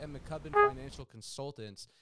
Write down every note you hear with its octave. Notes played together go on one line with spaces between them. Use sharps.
G#4